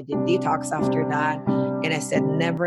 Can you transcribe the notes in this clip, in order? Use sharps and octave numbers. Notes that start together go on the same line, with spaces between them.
C3 G3 D4
C3 G3 D4
C3 G3 D4
C3 G3 D4